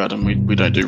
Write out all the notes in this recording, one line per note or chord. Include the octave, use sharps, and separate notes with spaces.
B1 G2